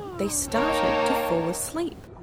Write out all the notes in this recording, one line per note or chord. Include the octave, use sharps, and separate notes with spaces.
A#3 D#4 A#4 C#5 G5 A5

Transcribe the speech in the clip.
they started to fall asleep.